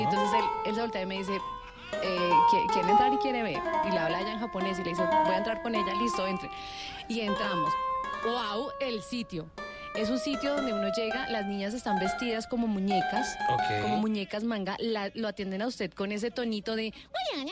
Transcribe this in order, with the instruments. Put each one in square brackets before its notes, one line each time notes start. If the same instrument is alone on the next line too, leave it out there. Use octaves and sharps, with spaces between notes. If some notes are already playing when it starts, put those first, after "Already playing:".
Already playing: [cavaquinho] G#4
C5
B4
A#4
A4
B4
C5
B4
D#5
D5
C5
A#4
A4
A4
G#4
F4
E4
D#4
E4
E4
F4
F4
F4
E4
D#4
E4
F4
G4
C5
C#5
C5
C5
C#5
D5
C#5
D5
D#5
E5
F5
E5
G5
G#5
G5
F5
F#5
G5
G#5
G5
G#5
F#5
F#5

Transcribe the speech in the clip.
Y entonces él, él se voltea y me dice, eh, qui- quiere entrar y quiere ver. Y le habla ella en japonés y le dice, voy a entrar con ella, listo, entre. Y entramos. ¡Wow! El sitio. Es un sitio donde uno llega, las niñas están vestidas como muñecas, Ok. como muñecas manga, la- lo atienden a usted con ese tonito de